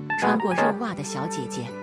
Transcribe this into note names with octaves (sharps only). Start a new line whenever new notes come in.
A5
B2 G#3 B3 G#5
A#5
G#5
D#3 G#3 C#4 A5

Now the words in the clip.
穿过肉袜的小姐姐。